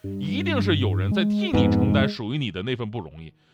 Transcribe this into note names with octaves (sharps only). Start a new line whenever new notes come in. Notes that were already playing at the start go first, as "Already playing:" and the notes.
G2
G#3
F2 G#2 B3
G#3